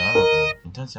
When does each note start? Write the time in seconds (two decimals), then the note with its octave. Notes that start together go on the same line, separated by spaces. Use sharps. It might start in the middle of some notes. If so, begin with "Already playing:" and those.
Already playing: D#5
0.15 A#4